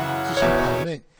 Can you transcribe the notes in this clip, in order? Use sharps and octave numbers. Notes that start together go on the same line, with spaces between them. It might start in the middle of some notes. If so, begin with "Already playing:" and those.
Already playing: F#2 C#3 E3 E5 F#5
C#5
E2 B2 E5
C#5